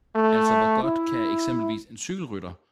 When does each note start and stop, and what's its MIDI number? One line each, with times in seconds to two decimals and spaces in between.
0.16 0.83 57
0.84 1.78 64